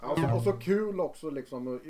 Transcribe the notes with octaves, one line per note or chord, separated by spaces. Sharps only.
E3
C#3
A#2